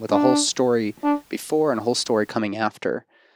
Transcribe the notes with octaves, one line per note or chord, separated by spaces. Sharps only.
D4
D4